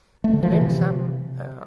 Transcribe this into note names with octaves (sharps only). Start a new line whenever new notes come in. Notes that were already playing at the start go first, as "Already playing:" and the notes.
A3
D3
F3
E3
C3